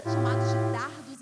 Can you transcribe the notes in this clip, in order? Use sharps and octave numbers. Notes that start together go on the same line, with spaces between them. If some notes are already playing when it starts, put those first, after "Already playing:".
A2 E4 F4 G4